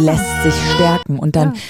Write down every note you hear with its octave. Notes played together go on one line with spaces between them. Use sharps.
D#2 A#3 A#4 F#5
B4